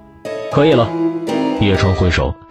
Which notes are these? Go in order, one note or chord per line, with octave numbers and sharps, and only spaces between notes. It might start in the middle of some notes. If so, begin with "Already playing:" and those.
A4 C#5 D#5
E2 A#4 C#5 G#5
E3 G#3 E4 F4
D#3 C4 F#4 A#4 B4 D5
A5
G4 D#5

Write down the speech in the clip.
可以了，叶川挥手